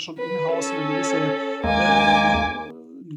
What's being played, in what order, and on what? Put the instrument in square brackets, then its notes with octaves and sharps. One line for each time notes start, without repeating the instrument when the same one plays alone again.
[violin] B4
C#4 A4
[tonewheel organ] D#2 G#3 A#3 [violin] G#5 D6